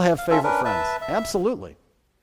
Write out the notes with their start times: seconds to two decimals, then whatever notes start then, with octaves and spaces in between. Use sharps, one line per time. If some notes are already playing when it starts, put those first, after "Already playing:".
0.18 F5
0.31 C#4 F4 A4 E5
0.44 C#4 D4 A#4 B4
0.65 B4 E5 A5
1.01 E5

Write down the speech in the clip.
have favorite friends. Absolutely.